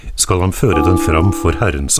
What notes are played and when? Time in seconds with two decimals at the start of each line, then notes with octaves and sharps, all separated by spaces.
0.73 D4 E4 B4 F#5 G#5 D6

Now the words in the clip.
skal han føre den fram for Herrens